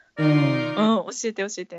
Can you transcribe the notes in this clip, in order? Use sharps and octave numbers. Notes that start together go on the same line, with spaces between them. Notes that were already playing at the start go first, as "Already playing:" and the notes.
D#3 D#4 F4 A#4 D5 C6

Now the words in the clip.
うん。うん教えて教えて。